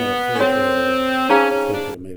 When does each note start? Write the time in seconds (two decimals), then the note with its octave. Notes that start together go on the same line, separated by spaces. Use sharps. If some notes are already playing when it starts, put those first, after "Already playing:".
Already playing: B3
0.36 C#4
0.40 C4 F#4 A4 C#5
1.29 C#4 D#4 G#4 C5 F5 A#5
1.51 C#4
1.73 D4